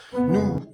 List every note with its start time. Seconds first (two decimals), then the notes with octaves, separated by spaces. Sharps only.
0.14 F#1 F2 C#3 B3